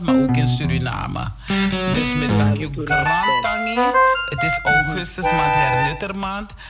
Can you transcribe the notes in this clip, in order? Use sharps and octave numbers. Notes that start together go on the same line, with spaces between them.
C4
B2
E2
G3
F#3
B3
G#2
F#5
A5
B5
F5
B3
C5
F6
F5
F#5
D#4 B4 G5 A5